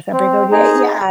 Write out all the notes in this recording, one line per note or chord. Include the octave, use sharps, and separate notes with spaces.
C4
D#4 G#4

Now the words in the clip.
sabedoria e a